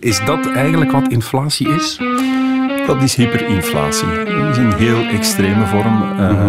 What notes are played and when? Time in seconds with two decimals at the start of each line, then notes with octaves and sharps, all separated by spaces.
0.11 C4
1.66 D#4
2.01 B3
2.18 C4
2.70 C#4
2.87 C4
3.22 A#3
3.63 A#3
3.75 A3
4.26 G#3
4.79 A3
4.95 A#3
5.12 A3
5.31 G3
5.43 G#3
5.55 G3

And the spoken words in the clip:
Is dat eigenlijk wat inflatie is? Dat is hyperinflatie. Dat is een heel extreme vorm. Mm -hmm.